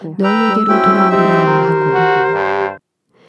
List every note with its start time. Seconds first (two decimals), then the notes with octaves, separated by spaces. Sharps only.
0.23 B4 G5 A#5 E6
0.69 C4 C#4 E4 F#4 G5
1.10 C4 D#4 G4 E5
1.46 A#4 C5
1.93 F#4
2.33 G2